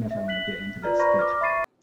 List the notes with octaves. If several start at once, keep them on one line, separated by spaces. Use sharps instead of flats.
E5
F#6 B6 F#7
F4 B4 D5 A#5 F6
C5 D5 A#5 B5 C#6 A#6
D6 F6
E5 B5 C#6 A6 C7 D#7